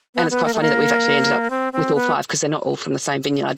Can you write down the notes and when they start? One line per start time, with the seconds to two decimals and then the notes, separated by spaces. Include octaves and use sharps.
0.15 B3
0.31 B3
0.45 A#3
0.54 A3
0.60 A#3
1.50 C4
1.73 C4
1.95 B3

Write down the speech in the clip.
and it's quite funny that we've actually ended up with all five because they're not all from the same vineyard.